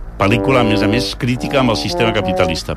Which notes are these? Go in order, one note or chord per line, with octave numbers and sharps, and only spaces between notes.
G2
D2
F3
F#3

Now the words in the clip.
pel·lícula, a més a més, crítica amb el sistema capitalista,